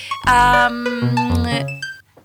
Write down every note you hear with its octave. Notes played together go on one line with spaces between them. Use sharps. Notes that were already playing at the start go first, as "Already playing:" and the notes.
C#6
G1
G1
D5
B4
B2
A5
F2
C#3
E7
G6